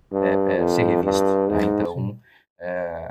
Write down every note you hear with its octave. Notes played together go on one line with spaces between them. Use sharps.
G2
F2
G2
G#2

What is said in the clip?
é, é, ser revisto, né? Então,